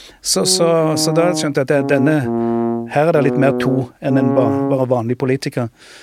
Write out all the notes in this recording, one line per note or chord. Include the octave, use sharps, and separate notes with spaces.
F#3
D#3
C#3
A#2
B2
C#3